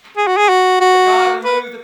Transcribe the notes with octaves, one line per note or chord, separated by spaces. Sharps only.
G#4
F#4
G#4
F#4
F#4
B4